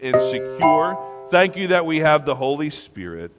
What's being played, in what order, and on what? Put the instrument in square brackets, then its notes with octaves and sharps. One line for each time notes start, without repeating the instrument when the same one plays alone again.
[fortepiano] C3 [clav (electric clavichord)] D#5
[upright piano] E5 [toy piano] F#5 G5 B5